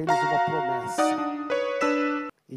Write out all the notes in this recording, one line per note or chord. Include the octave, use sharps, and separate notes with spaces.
F#4 F5 A#5 A#6
D#4 D5 F#5 D#6
D4
B4 C#5
D4 B4 E6 B6 E7